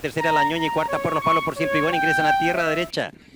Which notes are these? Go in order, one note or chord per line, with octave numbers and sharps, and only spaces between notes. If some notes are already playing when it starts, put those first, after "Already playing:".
A#5
A#5
C#5
C#6
C#5
G5
E5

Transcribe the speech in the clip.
Tercera Lañoñi. Cuarta por los palos por siempre y bueno. Ingresan a tierra derecha.